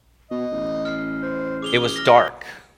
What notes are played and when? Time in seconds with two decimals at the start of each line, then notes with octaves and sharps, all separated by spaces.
0.31 B2 D#5
0.52 A1
0.85 F6 C7
1.22 C5
1.62 G#4 D6 F7 G7
1.96 F6 A#6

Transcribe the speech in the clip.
It was dark,